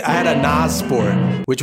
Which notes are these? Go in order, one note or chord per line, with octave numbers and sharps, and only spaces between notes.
B3 C#4 F4 G#4 A#4
A#3 A#4 C5 E5 F5 A#5
E2 F#3 G#3 B3 A5
G3 A3 G4
C3 F#3 G3 A3 E4 A#4
G#4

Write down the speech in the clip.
I had a Nas sport, which